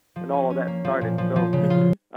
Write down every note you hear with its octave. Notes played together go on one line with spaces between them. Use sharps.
F3
C#4
C#4
A#3
F3
A#2
F3
F3
C#3
F4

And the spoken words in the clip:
and all of that started. So mm-hmm.